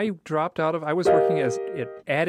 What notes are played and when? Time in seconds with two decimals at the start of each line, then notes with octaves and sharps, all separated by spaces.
1.05 G4 A#4 D#5 F5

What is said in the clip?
I, dropped out of, I was working as at ad